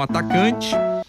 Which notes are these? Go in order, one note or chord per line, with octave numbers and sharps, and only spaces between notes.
A2
A2 F#5
A3
F#3 E5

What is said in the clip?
atacante,